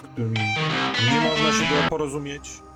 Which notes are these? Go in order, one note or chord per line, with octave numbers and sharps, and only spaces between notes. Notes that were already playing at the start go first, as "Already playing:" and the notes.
G5
D#3
C2
B3
A#3
E5
A3
E3
E2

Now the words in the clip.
którymi nie można się porozumieć,